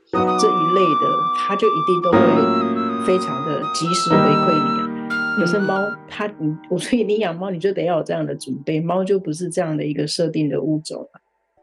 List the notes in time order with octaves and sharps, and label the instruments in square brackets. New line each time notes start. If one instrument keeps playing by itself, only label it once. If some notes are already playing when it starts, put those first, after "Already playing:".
[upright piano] F#3 B3 D#4 F#4 B4 [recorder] D#6
[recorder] D#6
D6
D6
D6
[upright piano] A2 F#3 A#3 C#4 F4 [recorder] D#6
[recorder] E6
D#6
E6
D#6
D#6
E6
[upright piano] D#3 G3 A#3 D#4
[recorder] F6
F#6
F6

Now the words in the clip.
这一类的，它就一定都会非常的及时回馈你啊。可是猫，它你我所以你养猫，你就得要有这样的准备。猫就不是这样的一个设定的物种啊。